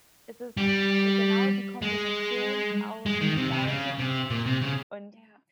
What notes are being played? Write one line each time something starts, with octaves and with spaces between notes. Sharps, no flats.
G3
G#3
G#3
D#3
C3
C3
C#3
C3
A#2
C3
C#3